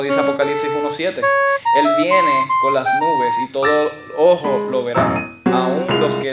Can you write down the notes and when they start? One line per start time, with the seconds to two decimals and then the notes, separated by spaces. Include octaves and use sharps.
0.09 C#4
0.41 A4
1.23 C#5
1.66 A#5
1.85 E5
2.11 C6
2.50 C6
2.86 G5
3.01 A#5
3.63 D6 E6 A6 A#6
4.44 G#3 B5
4.95 E1 A1 F#2 D#5 A#5 E6
5.16 D#7
5.46 F#3 C4 F#4 G4
5.89 C2 G#3 F4 F7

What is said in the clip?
dice Apocalipsis 1.7. Él viene con las nubes y todo ojo lo verá. Aún los que